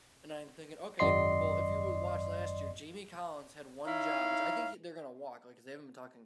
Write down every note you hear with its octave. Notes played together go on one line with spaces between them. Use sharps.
G#1 F#2 D5 D#5 C6 C7
D#4 E4 C#5 F5